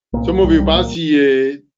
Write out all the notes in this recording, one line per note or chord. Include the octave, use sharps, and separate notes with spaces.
C2 A#2 A#3
C2 C3 G3
G3
A#2 A#3